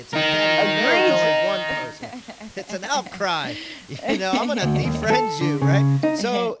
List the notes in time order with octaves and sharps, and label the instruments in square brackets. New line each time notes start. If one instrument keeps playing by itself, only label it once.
[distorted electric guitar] D#4 A#4
[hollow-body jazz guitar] D2
D#2
A4
D3
C#3
D#4